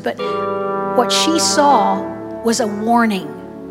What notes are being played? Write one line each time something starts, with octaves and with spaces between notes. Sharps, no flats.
G3 G#4 B4 D6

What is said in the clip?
But what she saw was a warning.